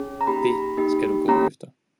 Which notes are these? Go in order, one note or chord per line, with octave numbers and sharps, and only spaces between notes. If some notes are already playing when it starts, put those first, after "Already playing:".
Already playing: C#4 G#4
A#5
A#3 D#4 G4 B5
A#3 D#4 G4
A#3 C#4 G4 A#5